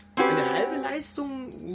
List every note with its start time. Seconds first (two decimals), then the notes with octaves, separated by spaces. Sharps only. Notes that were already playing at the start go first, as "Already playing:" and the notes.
0.17 C4 C#4 F#4 G4 B4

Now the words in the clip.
eine halbe Leistung?